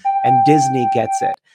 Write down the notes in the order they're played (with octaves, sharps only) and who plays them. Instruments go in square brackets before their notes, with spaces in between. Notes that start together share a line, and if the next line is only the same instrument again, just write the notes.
[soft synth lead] G5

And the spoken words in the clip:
And Disney gets it.